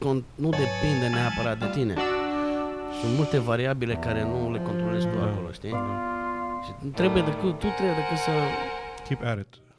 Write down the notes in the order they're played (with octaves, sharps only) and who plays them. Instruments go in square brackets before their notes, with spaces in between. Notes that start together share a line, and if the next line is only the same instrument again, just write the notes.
[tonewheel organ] G#2 F#3 B4 [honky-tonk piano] C#5 [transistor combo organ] G#5 A5
[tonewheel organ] E3 F#3 G#3 [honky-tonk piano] E6 F6 F#7
[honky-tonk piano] G3 D5 [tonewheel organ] A3 [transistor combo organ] F4
[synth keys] D4 F#4 D5 E6
[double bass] E2
F3
[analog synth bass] B3 [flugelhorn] F4 [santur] D5 F5 [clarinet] C6
[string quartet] A2 D#3 G3 A3
A#4 C5 F#5 G#5